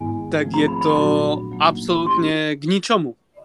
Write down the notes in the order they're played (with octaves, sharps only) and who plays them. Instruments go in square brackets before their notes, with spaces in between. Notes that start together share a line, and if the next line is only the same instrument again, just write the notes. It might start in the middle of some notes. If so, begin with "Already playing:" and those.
Already playing: [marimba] G#2 D#3 G#3 B3 E4 [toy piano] G#5
[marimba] F3 A3 C4 F4 G#4
[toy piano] A#5
B5
B5
[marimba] A#2 F#3 B3 D4 F#4
F#3 A#3 D#4
[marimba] E3 A3 C#4 E4 G4 [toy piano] C6